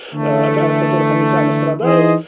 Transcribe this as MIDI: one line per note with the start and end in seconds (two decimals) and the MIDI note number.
0.13 1.75 50
0.13 1.75 52
0.13 1.75 57
1.82 2.15 52
1.82 2.15 63
1.82 2.15 68
1.82 2.15 72
1.82 2.15 75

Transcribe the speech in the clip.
э, от которых они сами страдают.